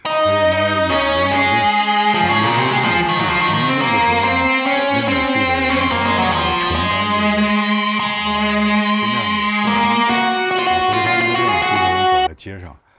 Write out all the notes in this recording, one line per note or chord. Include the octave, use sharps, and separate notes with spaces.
D#4
C#4
G#3
F3
C#3
A#2
C3
G#3
F3
D#3
F#3
F3
D#3
D#3
C4
A#3
C4
C#4
C4
C#4
C4
A#3
G#3
F#3
D#3
F3
G#3
G#3
A#3
F#4
F#4
F4
F#4
F4
F4
F4
F#4
G#4
F#4
F#4